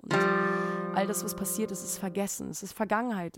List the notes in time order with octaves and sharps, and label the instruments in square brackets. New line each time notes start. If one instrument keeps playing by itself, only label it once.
[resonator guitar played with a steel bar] F3 G3